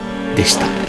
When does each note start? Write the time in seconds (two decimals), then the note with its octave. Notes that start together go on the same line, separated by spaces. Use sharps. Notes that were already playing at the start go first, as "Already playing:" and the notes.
Already playing: G3 A#3 C#4
0.27 A4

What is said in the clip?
でした。